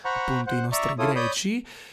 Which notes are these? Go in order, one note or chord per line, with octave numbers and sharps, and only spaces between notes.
C5 F#5 A#5 B5 C#6
C5 F#5
D5 E5 A#5 C#6
E4 F4 A4 C#5 D#6
C#5 D5 B5 D#6 G6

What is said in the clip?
appunto i nostri greci,